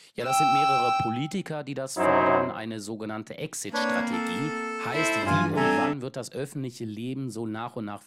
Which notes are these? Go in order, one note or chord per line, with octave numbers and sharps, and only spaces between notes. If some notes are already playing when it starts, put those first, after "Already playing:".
G5 E6
F#2 F#3 D#4 E4 C5
A#3 C4 D4 B4 C#5
A4 A5
E4 C5
G2 E3 F4 G#5
C4 D4 A4 E5 G#5 A#5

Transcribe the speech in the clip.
Ja, das sind mehrere Politiker, die das fordern. Eine sogenannte Exit-Strategie heißt, wie und wann wird das öffentliche Leben so nach und nach